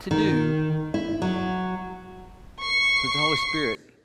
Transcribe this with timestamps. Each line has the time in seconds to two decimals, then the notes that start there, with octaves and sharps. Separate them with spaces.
0.11 D#3
0.94 E4
1.22 F#3
2.60 C#6 C7